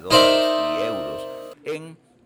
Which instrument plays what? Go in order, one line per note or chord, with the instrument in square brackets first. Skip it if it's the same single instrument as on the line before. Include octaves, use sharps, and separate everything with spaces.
[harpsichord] D#4 A#4 C5 D5 E5